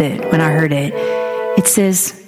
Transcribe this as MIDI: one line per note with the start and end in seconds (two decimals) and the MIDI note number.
0.18 0.62 42
0.18 0.62 58
0.18 0.62 63
0.18 0.62 67
0.18 0.62 71
0.92 1.71 57
0.92 1.71 71